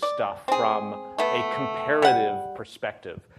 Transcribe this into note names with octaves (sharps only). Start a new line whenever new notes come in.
D5
C4 G#4
A3 B3
G3 F#5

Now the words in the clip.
stuff from a comparative perspective.